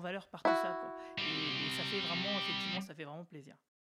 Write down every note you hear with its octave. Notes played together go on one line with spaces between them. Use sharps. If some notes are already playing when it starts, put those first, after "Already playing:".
E4 F#4
G3 C4